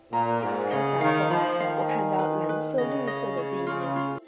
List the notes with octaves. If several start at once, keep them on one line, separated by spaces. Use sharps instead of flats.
A#2 A#5
G#2 A#4
C#3 D#5
D#3 F5
F3 B5
D#3 F5
G#5
B4
B4
C#3 D#5
D#5
C#4
C#3 F4
F4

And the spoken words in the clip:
开伞后，我看到蓝色、绿色的地面，